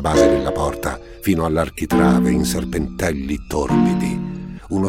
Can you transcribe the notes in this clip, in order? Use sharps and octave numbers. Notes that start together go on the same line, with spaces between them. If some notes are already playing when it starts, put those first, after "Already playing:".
D4 F4 A#4 C#5 E5
F#3 B3 E4 A4
D3 F#3 A#3 D4 F4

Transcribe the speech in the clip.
base della porta fino all'architrave in serpentelli torbidi. Uno